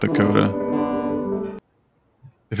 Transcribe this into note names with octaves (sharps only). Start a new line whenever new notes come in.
E3
D3 B3
D4
B3
D4
B3
D4
B3
D4
D3 B3
D4
B3
D4
B3
G3
A3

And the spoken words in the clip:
Dakota. If